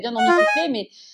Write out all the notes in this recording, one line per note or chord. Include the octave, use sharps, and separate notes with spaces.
F#5
F4
D#5
G#5